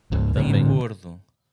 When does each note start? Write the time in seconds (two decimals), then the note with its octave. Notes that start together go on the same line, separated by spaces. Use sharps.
0.12 C#2 G#2
0.37 A2 D3 C#4